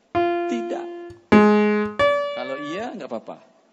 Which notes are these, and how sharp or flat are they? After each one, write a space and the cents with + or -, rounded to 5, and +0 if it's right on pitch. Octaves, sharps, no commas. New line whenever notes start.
F4 -15
G#3 +15
D5 -35